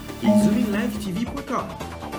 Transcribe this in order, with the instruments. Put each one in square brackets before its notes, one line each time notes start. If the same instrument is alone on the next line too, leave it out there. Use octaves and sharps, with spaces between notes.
[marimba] G#3 A3 D#5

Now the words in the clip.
et zoominlivetv.com.